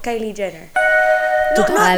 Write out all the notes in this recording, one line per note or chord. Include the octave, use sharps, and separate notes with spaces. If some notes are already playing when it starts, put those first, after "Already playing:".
D#5 F#5